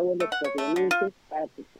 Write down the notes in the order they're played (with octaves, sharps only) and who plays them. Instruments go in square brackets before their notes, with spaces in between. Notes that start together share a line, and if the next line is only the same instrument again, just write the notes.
[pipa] A3
F#5
C#5
A3
D3
F4